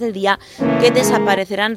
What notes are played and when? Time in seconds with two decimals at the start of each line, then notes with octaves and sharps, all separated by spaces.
0.60 C#3 E3 A3 A#3 C#4
1.00 G#3 A#3